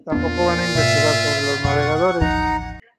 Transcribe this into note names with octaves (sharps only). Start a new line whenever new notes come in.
E2 A#2 B3 D4 F4
G#2 B2 E5
F2 B2 F#5 C#6
A1 D#2 F3 D#4 A#5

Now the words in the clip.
tampoco van a investigar sobre los navegadores.